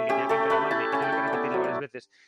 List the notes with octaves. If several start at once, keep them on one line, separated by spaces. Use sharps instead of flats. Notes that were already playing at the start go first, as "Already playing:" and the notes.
Already playing: A3 E4 E5
C#4 G4
A3 A4
A3 B4
E4 A5
C#4 A5
G5
A3
D5
B3 C#5
F#3
D5